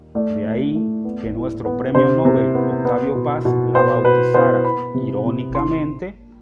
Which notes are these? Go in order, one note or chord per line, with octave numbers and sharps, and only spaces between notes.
A3 D5
A3
A3
B3
A2
B3
C3 C5
C3
B3
B3
B2
B2
B3 C5
B2 B4
B3 C5
B3 B5
C3
C3
A2 C6